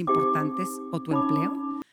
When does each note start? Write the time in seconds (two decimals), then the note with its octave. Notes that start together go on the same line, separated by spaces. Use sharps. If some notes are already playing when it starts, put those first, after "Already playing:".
0.07 C4 D#4 G4 D6
1.11 C#4 D#4 B5 D6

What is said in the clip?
importantes o tu empleo.